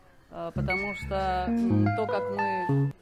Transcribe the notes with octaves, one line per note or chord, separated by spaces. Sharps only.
C#2
C#7
C#2
A#3
G#2
F5
B4
A5
C#3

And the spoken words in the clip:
а, потому что то, как мы,